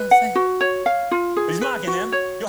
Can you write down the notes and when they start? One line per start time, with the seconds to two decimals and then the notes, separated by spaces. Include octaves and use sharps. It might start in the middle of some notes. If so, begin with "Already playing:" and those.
Already playing: B4
0.11 F#5
0.35 F#4
0.61 C#5
0.86 F5
1.11 F4
1.37 G#4
1.61 B4
1.87 F#4
2.12 C#5